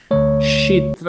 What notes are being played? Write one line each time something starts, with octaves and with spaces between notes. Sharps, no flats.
D2 D3 A3 C#5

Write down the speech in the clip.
Și